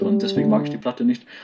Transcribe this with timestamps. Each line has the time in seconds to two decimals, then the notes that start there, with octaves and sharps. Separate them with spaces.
0.01 G3
0.36 D3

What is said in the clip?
Und deswegen mag ich die Platte nicht.